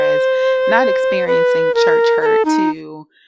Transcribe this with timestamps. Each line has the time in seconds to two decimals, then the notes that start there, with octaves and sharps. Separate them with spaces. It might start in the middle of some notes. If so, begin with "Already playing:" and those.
Already playing: C5
1.27 B4
1.74 A#4
2.21 A#4
2.26 A4
2.45 D#4